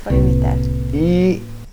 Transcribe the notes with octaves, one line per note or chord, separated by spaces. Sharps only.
C2 A2 A#3 B4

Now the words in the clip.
por invitar. Y